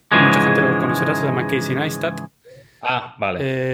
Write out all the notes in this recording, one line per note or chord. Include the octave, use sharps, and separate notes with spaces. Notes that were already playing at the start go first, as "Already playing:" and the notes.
G#2 C#3 E3 F3 G#3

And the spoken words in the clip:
Mucha gente lo conocerá, se llama Casey Neistat. Ah, vale.